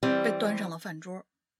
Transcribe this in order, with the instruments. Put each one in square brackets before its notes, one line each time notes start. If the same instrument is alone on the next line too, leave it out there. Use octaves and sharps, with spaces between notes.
[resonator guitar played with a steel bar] E3 G3 C4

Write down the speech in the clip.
被端上了饭桌，